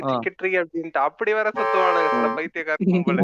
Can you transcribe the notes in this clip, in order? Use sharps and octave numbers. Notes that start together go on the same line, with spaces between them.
A4 C#5 G5 A#5 C6 D6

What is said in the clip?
சிக்கிட்ரி அப்படின்ட்டு. அப்படி வர சுத்துவானுங்க சில ம். பைத்தியக்கார கும்பலு.